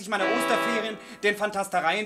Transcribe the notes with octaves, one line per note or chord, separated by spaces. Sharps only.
E3 G3 C#4 E4